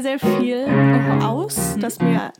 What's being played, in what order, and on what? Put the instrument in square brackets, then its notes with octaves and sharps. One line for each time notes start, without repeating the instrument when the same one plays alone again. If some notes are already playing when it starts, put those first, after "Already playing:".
[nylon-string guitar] D#3 G#3 B3 F#4 C#5
[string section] C#3 [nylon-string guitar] G#3 D#4 G#4 D#5
[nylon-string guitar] G#3 D#4 G#4 D#5
D#2 C#3 F3
C#3 F3